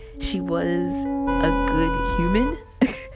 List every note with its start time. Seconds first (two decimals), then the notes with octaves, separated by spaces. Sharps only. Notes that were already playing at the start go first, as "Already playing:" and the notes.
0.16 C#4
1.27 E1 B4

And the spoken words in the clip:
she was a good human,